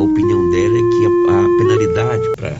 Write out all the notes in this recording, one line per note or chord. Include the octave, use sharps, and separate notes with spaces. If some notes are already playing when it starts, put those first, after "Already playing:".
Already playing: D#4
F4
F#4
A4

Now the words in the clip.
opinião dela é que a, a penalidade para